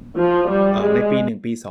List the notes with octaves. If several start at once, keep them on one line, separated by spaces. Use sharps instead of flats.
F3
G3
G#3